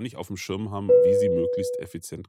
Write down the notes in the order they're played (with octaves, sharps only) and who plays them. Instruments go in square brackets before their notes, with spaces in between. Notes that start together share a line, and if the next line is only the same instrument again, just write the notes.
[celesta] B4